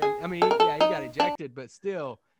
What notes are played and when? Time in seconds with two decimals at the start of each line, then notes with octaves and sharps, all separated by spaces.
0.02 G#4
0.42 A4
0.51 A#4
0.60 A4
0.81 D#4
1.20 D4